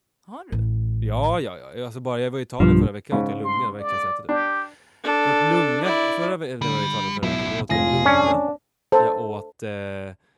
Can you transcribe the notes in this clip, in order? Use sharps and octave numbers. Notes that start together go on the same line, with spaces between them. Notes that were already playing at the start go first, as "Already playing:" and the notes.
A1
B1 G2 F3
G#2 C#3
C6
D5
D4 G4
D4 A4
E4 D5
D3 G3
B1 B2 E5
F1 A2 F4 G#4 A#6
C#4 D4
A4 C5